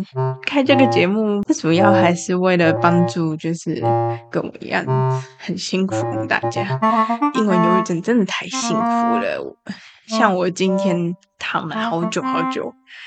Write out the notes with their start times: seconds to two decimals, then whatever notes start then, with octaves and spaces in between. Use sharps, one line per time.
0.15 C3
0.67 A#2
1.71 A2
2.63 A2
2.77 A#2
3.81 A#2
4.86 C3
5.91 A2
6.02 A#2
6.13 A2
6.43 A#2
6.56 A#2
6.69 C3
6.82 A3
6.91 A#3
6.96 A3
7.09 A#3
7.22 D4
7.35 C4
7.48 A3
8.53 C4
8.62 A#3
8.71 A3
8.80 A#3
10.10 A3
10.62 G3
11.74 A3
11.84 A#3
12.02 A3
12.19 C4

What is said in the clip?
开这个节目，主要还是为了帮助，就是跟我一样很辛苦的大家。因为忧郁症真的太幸福了，像我今天躺了好久好久，